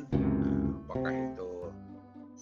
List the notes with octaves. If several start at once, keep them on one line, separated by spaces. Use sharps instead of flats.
C#2 F#2 C3 E3
C3